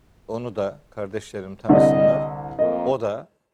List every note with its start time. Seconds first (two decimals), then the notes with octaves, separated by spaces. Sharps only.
1.69 C2 D3 G3 D5 D#5
2.59 F2 A#3 D#5